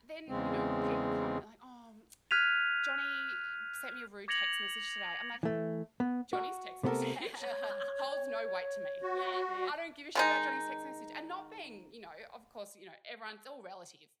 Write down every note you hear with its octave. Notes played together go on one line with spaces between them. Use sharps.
E2 C#3 G#3 C4
F6 F#6 G#6 B6 D#7 F7
D6 G#6 A#6 C#7 F7 F#7
E3 A3
B3
F#4
C3 A3 B3 D4 A4 A#4
C#5
F#4
D#3 G#3 D#4